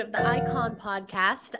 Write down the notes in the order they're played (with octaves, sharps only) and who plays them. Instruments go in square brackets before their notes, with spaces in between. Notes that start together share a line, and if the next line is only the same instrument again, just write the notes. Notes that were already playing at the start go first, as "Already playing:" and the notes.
[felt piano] D#1 F3 A#4 F5 F#5 A6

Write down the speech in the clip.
of the Icon Podcast.